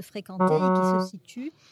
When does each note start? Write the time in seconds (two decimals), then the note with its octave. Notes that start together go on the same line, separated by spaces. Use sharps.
0.40 F#3
0.49 D#3
0.59 F#3